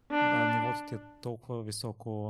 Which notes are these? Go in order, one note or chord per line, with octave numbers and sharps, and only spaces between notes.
D4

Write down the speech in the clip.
а нивото ти е толкова високо